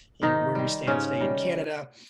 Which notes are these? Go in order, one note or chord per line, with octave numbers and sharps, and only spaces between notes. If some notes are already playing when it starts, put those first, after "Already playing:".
G#2 D#3 D#4
D#3 G3
G#2 C#3 C#4
D#3 G3